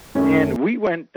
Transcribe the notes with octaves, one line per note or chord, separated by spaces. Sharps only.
F#2 D#3 A3 C#4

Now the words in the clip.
And we went.